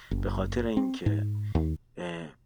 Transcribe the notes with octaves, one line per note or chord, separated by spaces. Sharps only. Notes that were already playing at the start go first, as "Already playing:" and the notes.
F#1
C4
G#2
D#2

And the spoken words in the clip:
به خاطر اینکه